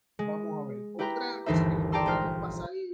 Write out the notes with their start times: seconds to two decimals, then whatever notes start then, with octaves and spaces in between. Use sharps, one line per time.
0.19 G#3
0.99 E4 G4 B4 G5 A#5
1.46 G1 D#2 E3 D#4 C5 E5
1.92 D5 G5 A5 A#5 C6 E6
2.06 A#1 D#4 C5 F6